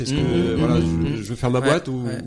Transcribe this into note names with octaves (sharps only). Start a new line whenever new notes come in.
F2
E2